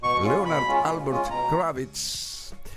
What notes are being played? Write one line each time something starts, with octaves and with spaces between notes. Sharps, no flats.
B2 C#6
G#3 C#4 F4
B2 B5
G#3 C#4 F4
B2
G#3 C#4 F4
B2 A#5